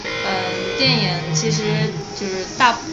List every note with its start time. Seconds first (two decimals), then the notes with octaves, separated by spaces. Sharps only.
0.05 A#4 C5
0.86 D#3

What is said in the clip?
嗯，电影其实就是大